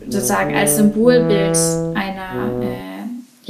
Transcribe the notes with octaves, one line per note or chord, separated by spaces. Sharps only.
B2
D3
E3
B2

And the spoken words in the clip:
sozusagen als Symbolbild einer, äh,